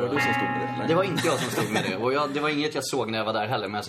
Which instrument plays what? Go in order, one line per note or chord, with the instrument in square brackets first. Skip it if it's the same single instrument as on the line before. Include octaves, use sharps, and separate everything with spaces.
[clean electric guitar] B2 C4 C#4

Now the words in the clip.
Var det du som stod med det eller? Det var inte jag som stod med det. Och jag, det var inget jag såg när jag var där heller, men jag har